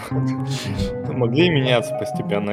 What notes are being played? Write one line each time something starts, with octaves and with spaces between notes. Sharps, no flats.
C3
C#3
B2
G2
B3
B2
A4
C#3
D#5
F#5
F3
G#4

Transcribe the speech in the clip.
могли меняться постепенно.